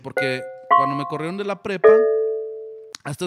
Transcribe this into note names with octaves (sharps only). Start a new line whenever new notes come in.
C5 F#5
F5 C6 C#6
A4 D5 E5